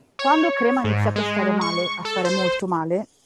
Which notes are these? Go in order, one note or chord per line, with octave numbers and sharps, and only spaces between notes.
C#5
G#2
G#3
C#6
A4
C5